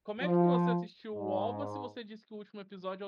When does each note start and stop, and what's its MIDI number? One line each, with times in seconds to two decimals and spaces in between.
0.22 0.79 53
1.15 1.87 44